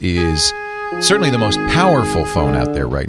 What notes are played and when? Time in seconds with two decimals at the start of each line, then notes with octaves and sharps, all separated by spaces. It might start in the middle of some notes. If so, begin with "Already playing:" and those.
0.17 G#4
0.92 F3
1.10 C#3
1.37 G#1
2.37 D3